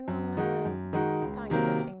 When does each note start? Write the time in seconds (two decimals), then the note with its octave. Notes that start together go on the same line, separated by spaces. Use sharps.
0.08 F#2
0.37 D#3 G#3 D#4 F#4
0.65 F#2
0.93 D#3 G#3 D#4 F#4
1.22 C#2
1.50 C3 D#3 F#3 A#3